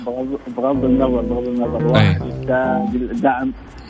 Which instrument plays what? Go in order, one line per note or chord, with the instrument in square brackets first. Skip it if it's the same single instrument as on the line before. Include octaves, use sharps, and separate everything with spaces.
[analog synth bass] A1 [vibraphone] B3 B4
[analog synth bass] D#2
D#3
C2
[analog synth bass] E2 [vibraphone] G#3 G5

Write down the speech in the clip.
بغض- النظر بغض النظر واحد يحتاج الدعم